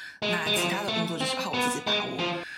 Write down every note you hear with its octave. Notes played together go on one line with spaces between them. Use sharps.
G#3
G#3
F3
A3
C4
B3
G#3
F3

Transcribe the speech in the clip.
那其他的工作就是靠我自己把握。